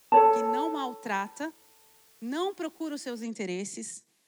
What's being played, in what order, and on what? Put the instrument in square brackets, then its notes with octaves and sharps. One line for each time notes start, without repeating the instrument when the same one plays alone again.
[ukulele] A4 C#5 A5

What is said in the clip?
que não maltrata, não procura os seus interesses,